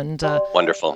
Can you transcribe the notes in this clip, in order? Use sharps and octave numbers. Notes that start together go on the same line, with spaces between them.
G4 D5 G5 C6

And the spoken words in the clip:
And uh, wonderful.